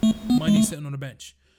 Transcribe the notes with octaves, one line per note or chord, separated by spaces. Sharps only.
A3
B3
G#3
A3